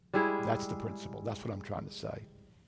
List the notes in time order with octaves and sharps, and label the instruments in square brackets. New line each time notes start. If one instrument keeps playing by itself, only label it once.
[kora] G3 G#3 E4 G#4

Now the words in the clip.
That's the principle. That's what I'm trying to say.